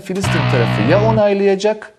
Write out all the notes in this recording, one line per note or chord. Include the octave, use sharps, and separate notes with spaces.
B1 F2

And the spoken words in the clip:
Filistin tarafı ya onaylayacak